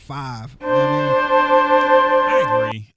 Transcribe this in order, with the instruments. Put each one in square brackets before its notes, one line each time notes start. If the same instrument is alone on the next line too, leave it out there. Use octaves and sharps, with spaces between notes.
[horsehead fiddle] D4 C5